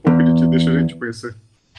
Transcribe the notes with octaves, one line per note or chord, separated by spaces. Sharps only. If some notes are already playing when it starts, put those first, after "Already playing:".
E2